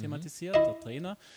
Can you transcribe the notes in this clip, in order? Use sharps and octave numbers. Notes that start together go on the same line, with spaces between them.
E4 D#5